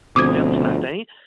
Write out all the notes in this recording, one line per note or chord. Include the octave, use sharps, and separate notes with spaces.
D2 B2 F3 C4 D6 D#6 G#6